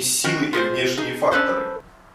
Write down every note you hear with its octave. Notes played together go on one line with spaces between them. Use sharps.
D#3 C#4 F#4 G5
F4 G#4 A4 C5
D#4 G#4
C#4 A4 B4 C5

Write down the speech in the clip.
силы и внешние факторы.